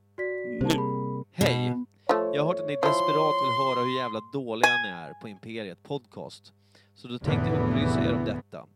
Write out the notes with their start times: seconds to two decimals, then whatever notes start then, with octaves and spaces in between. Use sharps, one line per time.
0.18 F#4 D5 B6
0.61 C3 G3 A#3 C5 A5
0.74 G#4 B5
1.41 B2
2.09 F3 A3 C#5
2.83 F3 E4 C6
4.64 G#5
7.22 F1 E2 A2 D3 E3 B3